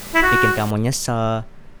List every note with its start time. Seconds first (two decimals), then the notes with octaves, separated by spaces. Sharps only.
0.15 E4
0.23 F#4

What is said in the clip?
bikin kamu nyesel,